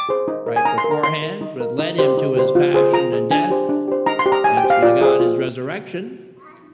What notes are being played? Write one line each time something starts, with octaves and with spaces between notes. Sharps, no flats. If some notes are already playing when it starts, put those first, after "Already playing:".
Already playing: D6
G#4 C5
D#4
A#4
G#5
D#4 A#5
C6
A#4
A#5
D#4 C6
A#4
D#4
A#4
D#4
G4 C5
D#4
G4 C5
F4
G#4 C5
F4 A#5
G#4 C5
D4 G#5
G4 C5
D4
G4 C5
D#4 A#5
C6
G4 C5
A#5
D#4 G#5
G5
G4 C5
F5
F4 D5
G#4 C5
F4